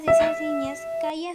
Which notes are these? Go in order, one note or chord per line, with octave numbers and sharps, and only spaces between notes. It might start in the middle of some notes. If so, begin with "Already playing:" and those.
E5